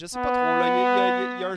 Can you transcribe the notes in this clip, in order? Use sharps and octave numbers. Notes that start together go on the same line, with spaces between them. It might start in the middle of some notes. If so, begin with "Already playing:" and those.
B3